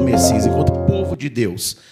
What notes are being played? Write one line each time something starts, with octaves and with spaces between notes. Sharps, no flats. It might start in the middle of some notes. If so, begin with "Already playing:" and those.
Already playing: F2 C3 F3 C4 C#5
F2 F5
D#5
F5
C3 F3 C4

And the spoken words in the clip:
Messias, enquanto povo de Deus?